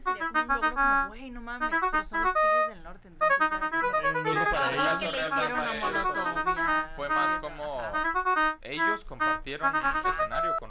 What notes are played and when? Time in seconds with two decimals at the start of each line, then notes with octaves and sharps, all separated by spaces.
0.07 F#4
0.21 E4
0.35 D#4
0.49 C#4
0.62 D#4
0.77 C#4
1.61 D#4
1.72 E4
1.82 F#4
1.93 D#4
2.14 E4
2.24 F#4
2.35 D#5
3.21 D#5
3.30 C#5
3.40 D#4
3.51 D#4
3.61 D#4
3.72 E4
3.83 B4
3.93 D#5
4.04 C#5
4.15 B4
4.25 A4
4.36 G#4
4.46 G#4
4.56 C#4
4.77 C#4
5.31 C#4
5.41 D#4
5.55 D#4
5.83 F#4
5.94 E4
6.04 F#4
6.15 E4
6.25 D#4
6.36 D#4
6.46 F#4
6.57 E4
6.67 D#4
7.10 D#4
7.94 D#4
8.04 E4
8.15 F#4
8.26 F#4
8.36 D#4
8.78 E4
9.20 D#4
9.63 C#4
9.73 D#4
9.84 C#4
9.94 D#4
10.05 F#4
10.19 D#5
10.33 E5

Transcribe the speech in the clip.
sería como un logro como, güey, no mames, pero son los Tigres del Norte, entonces ya es como... Era un logro Sí, para no, ellos. no, que le hicieron a Molotov y a Fue más Julieta, como ajá. ellos compartieron Ajá. escenario con